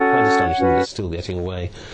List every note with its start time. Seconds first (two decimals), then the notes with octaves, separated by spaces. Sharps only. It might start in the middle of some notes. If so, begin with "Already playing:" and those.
Already playing: C#4 F#4 A4 C#5 F#5
0.57 C#4 F#4 B4